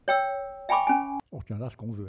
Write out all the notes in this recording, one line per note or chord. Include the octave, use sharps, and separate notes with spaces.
C#5 G5 E6
E5 G5 G#5 B5 C#6 D6
C#4 G#5